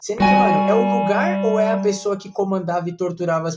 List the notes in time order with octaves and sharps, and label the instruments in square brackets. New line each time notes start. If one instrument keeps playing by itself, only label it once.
[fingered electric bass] G3 [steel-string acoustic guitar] F#4 G#5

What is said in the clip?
Sendo que, mano, é o lugar ou é a pessoa que comandava e torturava as